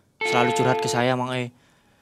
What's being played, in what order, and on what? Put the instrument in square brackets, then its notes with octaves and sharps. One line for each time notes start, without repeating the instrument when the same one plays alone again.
[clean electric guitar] F4 A4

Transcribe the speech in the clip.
selalu curhat ke saya mang eh